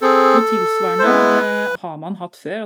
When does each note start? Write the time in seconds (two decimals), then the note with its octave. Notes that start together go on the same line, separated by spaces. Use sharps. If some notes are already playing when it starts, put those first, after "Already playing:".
0.02 C4 G#4 A4
0.99 C5
1.04 G#3 B3 E4 B4